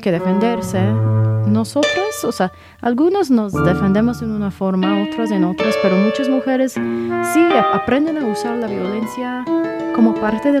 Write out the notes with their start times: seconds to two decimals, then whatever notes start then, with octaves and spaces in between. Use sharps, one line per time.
0.15 F#3
0.68 A2
1.83 D5
3.53 E2 D3 D6 F6
4.83 D#4
5.60 A4 C#5 D5
6.76 A#2
7.11 F4
7.50 G4 D#5
8.07 D5
8.21 G#4
8.44 A4
8.67 B2
8.85 C6
9.02 B4
9.47 E4
9.64 A4
9.79 D5
9.98 E4
10.16 A4
10.28 B4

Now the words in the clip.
que defenderse, nosotros, o sea, algunos nos defendemos en una forma, otros en otras, pero muchas mujeres sí ap- aprenden a usar la violencia como parte de